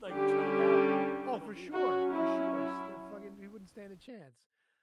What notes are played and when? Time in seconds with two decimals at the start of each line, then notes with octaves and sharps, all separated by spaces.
0.10 D3 G3 C#4 G4
1.74 F#3 C#4 F#4
2.14 E4
2.55 E4